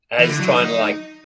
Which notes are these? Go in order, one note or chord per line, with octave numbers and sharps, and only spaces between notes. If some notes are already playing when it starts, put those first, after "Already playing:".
E3
D3
F#3
D#4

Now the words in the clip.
has trying to like